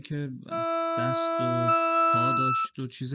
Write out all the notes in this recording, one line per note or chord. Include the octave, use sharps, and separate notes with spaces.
E4
E6